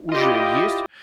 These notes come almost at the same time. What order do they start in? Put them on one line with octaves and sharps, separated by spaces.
F4 D#5 G4 D5 E4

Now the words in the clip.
уже есть, есть,